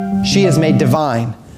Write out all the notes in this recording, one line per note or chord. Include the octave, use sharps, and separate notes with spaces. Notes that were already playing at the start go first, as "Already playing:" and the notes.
Already playing: G3 F5 G5
G3
C#3
D5 E5
C#3
G3